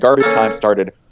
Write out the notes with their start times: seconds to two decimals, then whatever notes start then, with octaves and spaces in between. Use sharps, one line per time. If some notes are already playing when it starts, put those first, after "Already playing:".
0.20 A4
0.23 A#3
0.26 C#4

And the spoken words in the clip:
garbage time started